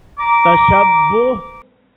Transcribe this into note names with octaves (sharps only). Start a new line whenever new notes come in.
A#5 D6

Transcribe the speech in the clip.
tasyabbuh